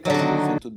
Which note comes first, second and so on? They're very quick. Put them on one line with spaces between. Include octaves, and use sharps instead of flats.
F#3 D3 F#4 D#3